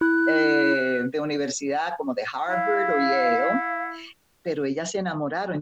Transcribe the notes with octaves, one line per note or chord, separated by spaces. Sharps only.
E4 F#6
E4 F5